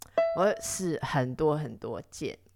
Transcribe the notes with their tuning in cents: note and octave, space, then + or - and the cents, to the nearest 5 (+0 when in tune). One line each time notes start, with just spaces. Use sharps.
E5 +15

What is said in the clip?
我是很多很多件，